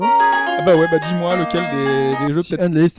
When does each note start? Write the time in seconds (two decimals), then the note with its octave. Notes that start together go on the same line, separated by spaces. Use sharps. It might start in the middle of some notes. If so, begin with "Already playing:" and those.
Already playing: C#4 A#4 A#5
0.20 G#4
0.32 G#4 G#5
0.46 F4
0.74 G#4
1.02 D#4
1.30 A#3
1.57 A#3
1.85 G#4
2.12 D#4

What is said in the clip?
Ah bah ouais, bah dis-moi lequel des, des jeux Si peut-être un de la liste